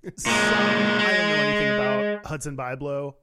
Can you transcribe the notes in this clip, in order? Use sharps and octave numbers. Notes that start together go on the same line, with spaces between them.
A#2 G#3
G#3